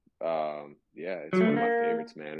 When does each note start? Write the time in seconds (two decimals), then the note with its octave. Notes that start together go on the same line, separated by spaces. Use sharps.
1.33 F#3
1.41 A3
1.49 D3
1.56 A#3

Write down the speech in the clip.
um, yeah, it's one of my favorites, man.